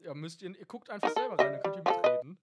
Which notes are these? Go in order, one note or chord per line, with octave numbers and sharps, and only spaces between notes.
D#4 F#4 A#4
A4
G3 D#5 E5
G3
F3 F#4 A4
B4 D#5